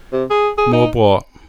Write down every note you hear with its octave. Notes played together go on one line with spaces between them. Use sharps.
C3
G#4
G#4
D#4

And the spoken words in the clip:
Må bra